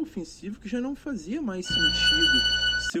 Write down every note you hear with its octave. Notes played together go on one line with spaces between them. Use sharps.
A#1 F#6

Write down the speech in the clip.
ofensivo que já não fazia mais sentido ser